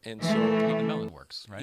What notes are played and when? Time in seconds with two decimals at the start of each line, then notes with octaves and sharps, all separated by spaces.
0.21 E3 A3